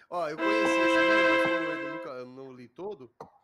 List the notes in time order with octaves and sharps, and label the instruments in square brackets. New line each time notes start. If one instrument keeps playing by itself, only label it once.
[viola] E4 C5